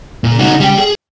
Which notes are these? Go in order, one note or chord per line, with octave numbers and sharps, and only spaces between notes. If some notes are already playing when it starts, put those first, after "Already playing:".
A#2
D#4 F#4
G3 G5
G#4